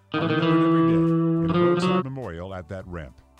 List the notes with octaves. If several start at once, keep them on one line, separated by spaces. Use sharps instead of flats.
D#3
E3
D#3
E3
E3
F3
F3
F#3